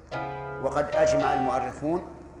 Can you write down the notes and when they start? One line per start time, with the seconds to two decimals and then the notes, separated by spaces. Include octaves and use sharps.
0.11 C#3 F3 B3 E4
0.92 D#3 F3 D#4 D5
1.20 A3 F#4 G4 F#5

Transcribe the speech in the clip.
وقد أجمع المؤرخون